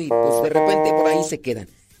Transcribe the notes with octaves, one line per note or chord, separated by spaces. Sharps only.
A#2
D#3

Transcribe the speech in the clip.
Y pues de repente por ahí se quedan.